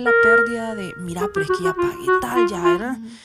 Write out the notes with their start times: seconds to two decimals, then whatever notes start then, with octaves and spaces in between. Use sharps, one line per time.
0.06 A#4
1.21 G#4
1.36 G4
1.49 F#4
1.65 F#4
1.78 F4
2.07 F#4
2.36 F4
2.64 F4